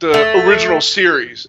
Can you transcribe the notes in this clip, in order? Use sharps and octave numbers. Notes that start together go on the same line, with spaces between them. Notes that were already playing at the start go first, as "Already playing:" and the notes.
A3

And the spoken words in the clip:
the original series.